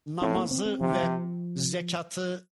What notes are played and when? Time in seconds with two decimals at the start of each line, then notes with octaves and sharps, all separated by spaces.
0.21 A2 C4
0.36 A#3
0.51 C4
0.66 C4
0.80 C3 F3
0.92 G3
1.03 F3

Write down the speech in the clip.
namazı ve zekatı